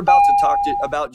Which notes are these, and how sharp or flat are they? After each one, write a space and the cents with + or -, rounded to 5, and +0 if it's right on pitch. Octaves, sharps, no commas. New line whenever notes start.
G#5 -45